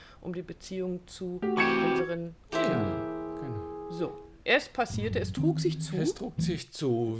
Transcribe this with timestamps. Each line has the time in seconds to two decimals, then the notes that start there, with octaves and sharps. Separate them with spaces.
1.42 A3 F#4 G4
1.57 E3 C4 G4 C#6 G#6 C#7
2.52 E3 A#3 E4 G4 G#4 C5 E5
4.90 F#1 A2
5.09 A1 F#2
5.37 D#3 E3 C4
6.37 D1 E3 F#3 A3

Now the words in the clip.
um die Beziehung zu unseren Kindern. Kindern. Genau. So, es passierte, es trug sich zu. Es druckt sich zu.